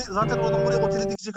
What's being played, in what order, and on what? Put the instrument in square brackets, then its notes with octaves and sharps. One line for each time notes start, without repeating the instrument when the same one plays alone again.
[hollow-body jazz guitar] D2 E3 A#3 [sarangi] G3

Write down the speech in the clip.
zaten o adam oraya oteli dikecek